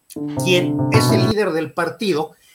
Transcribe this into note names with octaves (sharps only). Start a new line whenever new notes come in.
D3
C3
D3
C3
B2
A2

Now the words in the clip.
quien es el líder del partido,